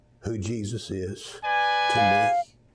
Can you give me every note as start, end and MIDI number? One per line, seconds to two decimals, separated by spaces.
1.45 2.29 71
1.45 2.29 74
1.45 2.29 80
1.97 2.40 77